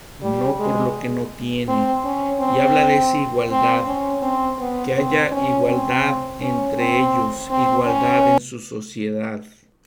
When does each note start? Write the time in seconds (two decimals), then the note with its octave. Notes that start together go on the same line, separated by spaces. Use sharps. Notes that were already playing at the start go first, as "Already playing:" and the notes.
0.23 G3
0.59 G#3
1.68 C4
2.04 C#4
2.41 C4
3.50 C4
3.86 C#4
4.23 C4
4.59 B3
4.96 C4
5.32 C#4
5.68 C4
6.41 C#4
6.78 C4
7.51 C4
7.87 C#4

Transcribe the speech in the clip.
no por lo que no tiene. Y habla de esa igualdad, que haya igualdad entre ellos, igualdad en su sociedad.